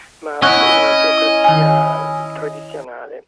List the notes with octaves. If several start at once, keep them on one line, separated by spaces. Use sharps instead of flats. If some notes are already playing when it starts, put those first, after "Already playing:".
C#4 E4 D#5 F#5 C#6 F#6
D#3 G#5